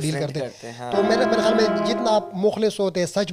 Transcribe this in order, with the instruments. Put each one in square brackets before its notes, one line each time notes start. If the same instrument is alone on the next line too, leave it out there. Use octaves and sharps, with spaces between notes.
[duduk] G#3 [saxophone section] E4 [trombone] F4 [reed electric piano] G4